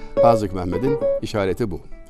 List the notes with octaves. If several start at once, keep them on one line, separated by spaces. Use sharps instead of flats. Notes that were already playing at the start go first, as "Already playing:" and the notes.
C#5
B4
A#4
C#5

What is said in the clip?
Hazık Mehmet'in işareti bu.